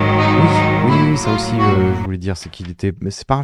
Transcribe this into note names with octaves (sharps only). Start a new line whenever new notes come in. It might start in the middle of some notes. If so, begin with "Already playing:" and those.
Already playing: G#2 D#3 F#3
D#4
D#4
A2 F#3 A#3 E4
F4
F#4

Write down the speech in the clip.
Oui, oui, oui, ça aussi, je voulais dire, c'est qu'il était, mais c'est pas un